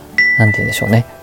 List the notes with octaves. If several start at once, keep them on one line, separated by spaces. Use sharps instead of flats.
B6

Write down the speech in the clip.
何て言うんでしょうね、